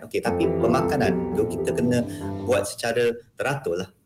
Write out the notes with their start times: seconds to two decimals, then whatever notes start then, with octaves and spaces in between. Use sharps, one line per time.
0.25 F2 A4
0.43 E3 G4
0.60 E3 F4
0.78 C2 A4
0.96 B2
1.05 G4
1.14 B2
1.32 F2 A4
1.49 E3
1.58 G4
1.68 E3
1.85 G2
2.03 D3
2.21 G2
2.39 G2